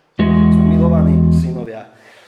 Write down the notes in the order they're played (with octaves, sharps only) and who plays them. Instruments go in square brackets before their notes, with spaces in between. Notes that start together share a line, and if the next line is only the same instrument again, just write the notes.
[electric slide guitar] E2 G#3 F#4